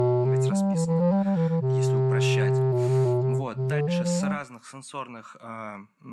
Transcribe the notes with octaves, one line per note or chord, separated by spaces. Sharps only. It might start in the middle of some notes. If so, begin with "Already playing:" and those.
Already playing: B2
C3
G3
E3
E3
F3
G3
G3
E3
E3
C3
B2
C3
B2
C3
C3
D3
F3
F3
G3